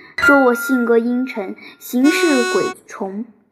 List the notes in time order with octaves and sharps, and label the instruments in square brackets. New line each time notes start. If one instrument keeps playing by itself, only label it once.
[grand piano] F6 B6
[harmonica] F#4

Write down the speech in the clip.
说我性格阴沉、行事鬼虫。